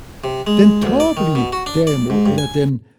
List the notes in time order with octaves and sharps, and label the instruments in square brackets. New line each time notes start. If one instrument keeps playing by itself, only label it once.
[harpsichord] C3
G#3
D2
D5
D#3
B2
F#4
D4
D5
G#2
G2
G#5